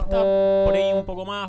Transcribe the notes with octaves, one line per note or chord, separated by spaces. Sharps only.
G3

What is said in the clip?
está por ahí un poco más.